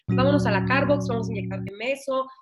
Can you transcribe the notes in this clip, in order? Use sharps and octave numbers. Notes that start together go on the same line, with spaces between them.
A#2 F#3 C#4 F#4